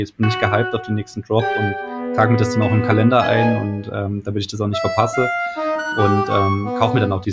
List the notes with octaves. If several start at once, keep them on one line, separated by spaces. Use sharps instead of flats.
F#4
G4 G#4 D5 G5
B3
C4
D4 D#4 B4 D#5 G#5
E5
F5
D#4
F#6
G4
C#6
B3